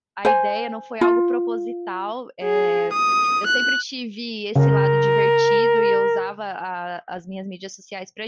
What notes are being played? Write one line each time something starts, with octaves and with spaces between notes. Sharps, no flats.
C5 G#5
F4
G#4
D#6
F#6
C#3 A#4